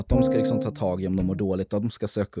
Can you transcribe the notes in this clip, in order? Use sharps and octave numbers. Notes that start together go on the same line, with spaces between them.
D3 A#3 C4
D#3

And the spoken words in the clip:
Att de ska liksom ta tag i om de mår dåligt och de ska söka